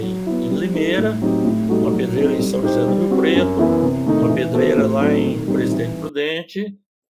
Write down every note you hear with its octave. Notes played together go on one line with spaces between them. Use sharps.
F#3
B3 E4
G3
D#4 A4
A2
F#3 C4 D#4 G4
A2
G3 D#4 F#4 A4
F#3
C4 D#4 A4
G3
D#4 G4 C5
G3
C4 F#4
F#2
E3 B3 E4
C3
D#3 A3 D#4
E3
B3 F#4 A4 C5
A2
F#3 C4 D#4 A4
D#3
G3 C4 D#4
E3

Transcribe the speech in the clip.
em, Limeira, uma pedreira em São José do Rio Preto, uma pedreira lá em Presidente Prudente,